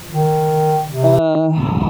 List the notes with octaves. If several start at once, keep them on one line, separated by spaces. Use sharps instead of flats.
D#3
C3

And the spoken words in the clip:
呃，